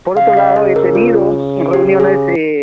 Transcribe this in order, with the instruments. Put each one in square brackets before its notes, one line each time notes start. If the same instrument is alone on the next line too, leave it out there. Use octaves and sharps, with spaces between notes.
[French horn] C#3 [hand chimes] F5
[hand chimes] D#5
G#4
A#4
F4
G4
G#4